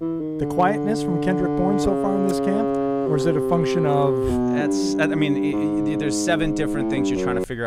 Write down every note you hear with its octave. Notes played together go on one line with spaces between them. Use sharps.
E3
D#3
D3
C#3
C3
B2
G2
G#2
A2
G2
F#2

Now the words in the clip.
The quietness from Kendrick Bourne so far in this camp, or is it a function of? That's. I mean, i i there's seven different things you're trying to figure